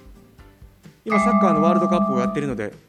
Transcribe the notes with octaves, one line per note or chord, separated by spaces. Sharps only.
G3 G#3 E5 D6 D#6